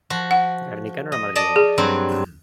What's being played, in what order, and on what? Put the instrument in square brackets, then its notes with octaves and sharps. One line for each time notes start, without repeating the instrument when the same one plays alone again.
[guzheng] F3 F#4
[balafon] F#5
[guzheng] D#5
D5 D#5 A5
[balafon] G#4
[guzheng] G2 F#3 C4